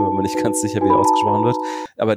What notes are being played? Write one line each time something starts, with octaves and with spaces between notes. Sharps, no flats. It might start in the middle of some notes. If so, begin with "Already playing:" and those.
Already playing: D#4 F#4 B4 A5
D#4 F#4 B4
D#4 F#4 B4 G#5
B5
A#5
A5
D#4 F#4 B4 A#5